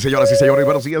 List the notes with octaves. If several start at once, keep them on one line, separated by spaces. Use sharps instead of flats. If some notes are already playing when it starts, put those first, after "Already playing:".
C#5